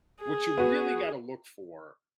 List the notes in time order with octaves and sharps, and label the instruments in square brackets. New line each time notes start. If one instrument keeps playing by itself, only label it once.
[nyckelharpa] G#4
[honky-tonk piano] B3 F#4